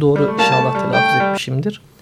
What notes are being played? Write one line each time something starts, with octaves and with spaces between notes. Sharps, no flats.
G3
A3
G3 A#3 A5
A3
G3
A3 G5
G3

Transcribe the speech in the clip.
Doğru inşallah telaffuz etmişimdir.